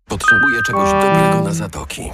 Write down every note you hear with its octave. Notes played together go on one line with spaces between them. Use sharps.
D#6 G6
G3 C#6
E3